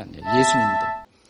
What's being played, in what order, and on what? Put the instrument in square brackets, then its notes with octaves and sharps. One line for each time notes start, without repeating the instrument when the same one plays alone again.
[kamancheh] E5 A5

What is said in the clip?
아니에요. 예수님도